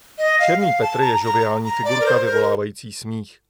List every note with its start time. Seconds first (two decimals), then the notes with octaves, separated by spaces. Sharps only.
0.18 D#5
0.39 F5
0.60 F5
0.82 A5
1.01 A#5
1.22 A#5
1.65 A#5
1.84 D5
2.00 A#4
2.06 C5
2.26 A#4